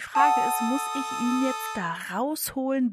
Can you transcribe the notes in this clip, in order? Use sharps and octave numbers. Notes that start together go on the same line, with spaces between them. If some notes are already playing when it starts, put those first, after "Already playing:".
A4 F#5 A5 D#6